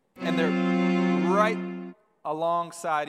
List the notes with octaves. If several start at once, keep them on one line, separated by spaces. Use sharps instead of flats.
F#3 C4 F4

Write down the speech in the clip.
And they're right alongside